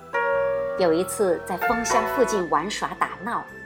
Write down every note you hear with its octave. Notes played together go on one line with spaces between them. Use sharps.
A#4 C#5
A4 F5 A5
F#4 B4 E5 B5